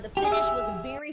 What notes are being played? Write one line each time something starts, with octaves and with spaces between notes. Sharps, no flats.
G4
G#4
E5